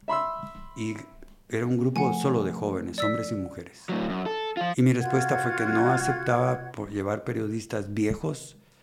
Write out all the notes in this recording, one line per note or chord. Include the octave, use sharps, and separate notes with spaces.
E5 B5 C6 E6
F3 A3 F#5 G#5
D5 E6 B6
A2 F#3
F#2
A4
F3 F4
F4 F#4 F#5 G#6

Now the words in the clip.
Y era un grupo solo de jóvenes, hombres y mujeres. Y mi respuesta fue que no aceptaba por llevar periodistas viejos